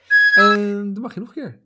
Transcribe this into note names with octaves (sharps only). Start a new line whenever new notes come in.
G#6
E6